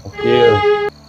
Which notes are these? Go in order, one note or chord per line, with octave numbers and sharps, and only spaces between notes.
G#4